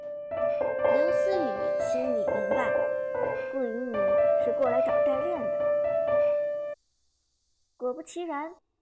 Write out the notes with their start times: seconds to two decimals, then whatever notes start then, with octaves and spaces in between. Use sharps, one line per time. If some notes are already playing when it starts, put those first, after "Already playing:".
Already playing: D5
0.31 E5
0.37 D5
0.61 C5
0.79 D5
0.84 C5
1.08 D5
1.32 G4
1.56 D5
1.80 E5
2.04 D5
2.28 C5
2.51 C5
2.63 D5
2.75 C5
3.15 B4
3.23 C5
3.94 D5
4.08 D5
4.18 E5
4.41 D5
4.66 E5
4.89 D5
5.13 D5
5.36 D5
5.60 D5
5.84 E5
6.07 D5